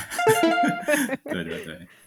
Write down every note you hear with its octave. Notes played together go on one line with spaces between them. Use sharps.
F5
A4
F5
E4
F5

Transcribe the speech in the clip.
对对对，